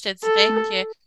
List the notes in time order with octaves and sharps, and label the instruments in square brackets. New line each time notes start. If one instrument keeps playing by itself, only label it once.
[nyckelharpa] A4